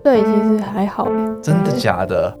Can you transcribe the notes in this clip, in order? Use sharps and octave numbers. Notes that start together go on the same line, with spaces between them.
A3
A3
G3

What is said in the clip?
对，其实还好。真的假的？